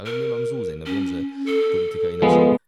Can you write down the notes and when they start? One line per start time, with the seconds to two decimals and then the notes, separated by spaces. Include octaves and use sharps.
0.06 A#4
0.86 C#4
1.46 A4
2.22 F3 G#3 B3